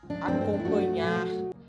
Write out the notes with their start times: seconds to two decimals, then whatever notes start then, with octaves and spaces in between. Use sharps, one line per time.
0.10 D4
0.28 G2 F#3 A3 C4
0.41 C4
0.53 D4
0.60 E4
0.65 G2 F#3 A3 F#4
1.02 B2 F#3 A3